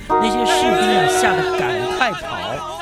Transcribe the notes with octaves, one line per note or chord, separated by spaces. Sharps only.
D#4 F#4 A#4